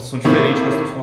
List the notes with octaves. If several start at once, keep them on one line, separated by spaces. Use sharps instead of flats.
A2 C3 D#3 A#3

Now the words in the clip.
situação diferente da situação